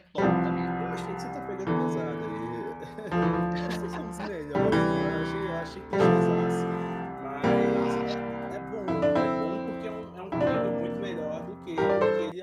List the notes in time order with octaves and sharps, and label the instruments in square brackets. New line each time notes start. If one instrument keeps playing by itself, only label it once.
[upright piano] G3
C2 C3 E3 F3
E2 D3 E3
D2 D3 F3
E3
F3
D2 C3 E3 G3
A3
E3 G3
G3
C2 C3 E3 F3 A3
C2 C3 E3 G3 A#3
F2 D3 E4
D4
C4 E4
F2 C3 E3 E4
D4
C4
A#3 D4
G2 E3 G4 A#4
D5
A4 C5